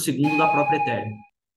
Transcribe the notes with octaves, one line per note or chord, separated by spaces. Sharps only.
G#5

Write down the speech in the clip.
segundo da própria Ethereum.